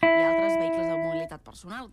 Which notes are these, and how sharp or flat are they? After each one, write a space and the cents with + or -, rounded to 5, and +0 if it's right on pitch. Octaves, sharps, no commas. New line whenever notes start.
E4 +0